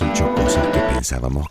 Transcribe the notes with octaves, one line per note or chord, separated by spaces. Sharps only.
G2 B3
A3
B3
G2 B3
A2
D#4
C3
G2 E4
A2 E4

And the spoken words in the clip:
hecho cosas que pensábamos